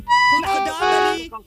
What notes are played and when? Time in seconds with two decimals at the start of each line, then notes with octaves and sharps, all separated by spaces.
0.09 B5
0.45 G4
0.81 F#4 G#4